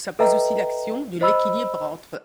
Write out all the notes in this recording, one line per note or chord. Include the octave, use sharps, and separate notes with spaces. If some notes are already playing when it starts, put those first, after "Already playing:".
A4 B4 D#5 E5 G5 A#5
C5 D#5 B5 E6